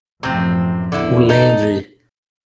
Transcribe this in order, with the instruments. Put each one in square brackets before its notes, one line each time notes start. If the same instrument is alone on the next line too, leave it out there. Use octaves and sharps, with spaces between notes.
[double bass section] A1 F#2 F3 [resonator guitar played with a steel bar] C3 C4
[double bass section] E2 [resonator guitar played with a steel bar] D3 E4
[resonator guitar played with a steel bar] D#4 A4